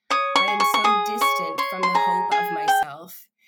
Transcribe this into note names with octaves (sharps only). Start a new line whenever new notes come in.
C#5 D#6
C#6
G#4
C#6
C#6
G#4 D#6
C#5 C#6
C#5 C6
C6
G#4 A#5
G#4 G#5
G5